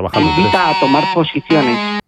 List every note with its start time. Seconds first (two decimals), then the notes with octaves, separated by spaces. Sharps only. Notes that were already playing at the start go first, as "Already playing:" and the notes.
0.14 F3
0.22 F#3
1.50 G#3
1.62 A3
1.74 G#3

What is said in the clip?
invita a tomar posiciones.